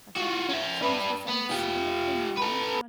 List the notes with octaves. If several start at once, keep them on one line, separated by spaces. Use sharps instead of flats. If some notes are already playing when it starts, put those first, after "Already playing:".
F4 F#4
C#4 E5
D4 B4
B3
F4 G4
A4 B4